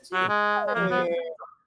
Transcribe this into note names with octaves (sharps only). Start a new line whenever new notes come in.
F#3
G#3
G#3
A#3
B3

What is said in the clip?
Sì, eh,